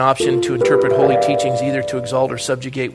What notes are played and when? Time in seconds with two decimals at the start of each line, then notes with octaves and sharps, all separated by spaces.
0.20 F4 A4
0.61 G4 B4
0.91 E5
1.02 D5 F5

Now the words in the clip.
option to interpret holy teachings either to exalt or subjugate